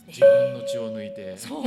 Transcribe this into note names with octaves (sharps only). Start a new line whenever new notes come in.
C#5